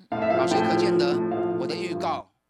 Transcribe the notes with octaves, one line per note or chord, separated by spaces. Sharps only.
A2 F5
E5
F3 F5
A2 G5
F3
F3
A2
F3 F5
A2
F3
G2